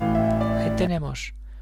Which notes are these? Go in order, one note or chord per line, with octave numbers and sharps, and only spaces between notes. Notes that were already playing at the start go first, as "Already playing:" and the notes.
Already playing: A1 A2 E3 F5 G5
E5
D5